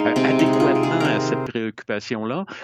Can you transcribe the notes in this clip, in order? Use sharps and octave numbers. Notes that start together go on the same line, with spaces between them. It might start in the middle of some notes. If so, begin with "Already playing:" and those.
Already playing: G#3 D#4 F5
C3 C4
D#4
G#3
G#4
F4
C3
G#4
D#3 A#4 C5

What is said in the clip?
adéquatement à cette préoccupation-là